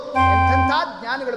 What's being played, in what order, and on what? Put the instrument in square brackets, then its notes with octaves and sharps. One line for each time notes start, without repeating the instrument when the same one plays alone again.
[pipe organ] F2 [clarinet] G5 [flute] C6